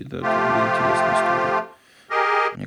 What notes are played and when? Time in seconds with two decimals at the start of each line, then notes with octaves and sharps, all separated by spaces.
0.22 C3 F3 A3 F4 G4
2.10 G4 G#4 A#4 D#5